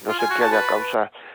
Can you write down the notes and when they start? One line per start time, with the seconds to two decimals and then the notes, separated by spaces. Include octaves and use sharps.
0.08 F4
0.19 G#5
0.30 F#4
0.41 A5
0.52 B4